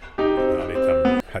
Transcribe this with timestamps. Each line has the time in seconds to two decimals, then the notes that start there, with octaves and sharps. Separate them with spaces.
0.18 D#4 G4
0.37 C4
0.75 C4
1.05 B3